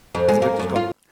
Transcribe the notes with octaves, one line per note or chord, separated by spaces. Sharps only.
F2
G#3
A#3
F#2
F4